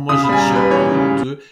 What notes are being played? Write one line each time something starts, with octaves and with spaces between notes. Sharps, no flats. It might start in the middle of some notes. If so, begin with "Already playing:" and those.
C#3 D#6
B5
G3 G#5
A#5
D#2
B4
E3 C#5
C#3